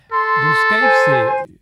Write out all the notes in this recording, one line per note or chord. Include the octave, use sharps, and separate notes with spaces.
A4 C6
C5 G#5